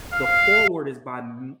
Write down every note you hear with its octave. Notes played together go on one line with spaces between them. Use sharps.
F5